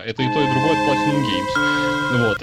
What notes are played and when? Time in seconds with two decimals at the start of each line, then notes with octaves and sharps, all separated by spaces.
0.19 G#2 C5 A5
1.13 B5
1.55 D3 F6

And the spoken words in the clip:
Это и то, и другое от Platinum Games. Вот.